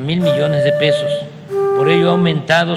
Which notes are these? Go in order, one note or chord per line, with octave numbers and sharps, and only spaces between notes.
D5
G4